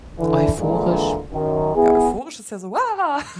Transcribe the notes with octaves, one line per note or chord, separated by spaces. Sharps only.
D3 E3
A#2 D3 E3 G#3
F#2 D#3
B3 E4 G#4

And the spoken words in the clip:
Euphorisch. Ja, euphorisch ist ja so, wow.